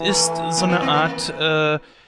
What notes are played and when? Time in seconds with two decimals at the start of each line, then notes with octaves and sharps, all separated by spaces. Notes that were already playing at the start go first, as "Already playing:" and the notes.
Already playing: E3
0.09 A3
0.57 A#3
0.69 B3
0.82 C4
0.94 A#3
1.05 A#3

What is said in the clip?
ist so eine Art äh,